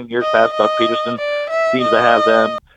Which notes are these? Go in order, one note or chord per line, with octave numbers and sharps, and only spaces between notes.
D#5
D#5
D5
E5
D#5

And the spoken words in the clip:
in years past. Doug Pederson seems to have them